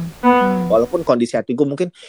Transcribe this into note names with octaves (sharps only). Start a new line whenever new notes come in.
B3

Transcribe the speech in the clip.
Hmm, hmm. walaupun kondisi hati gue mungkin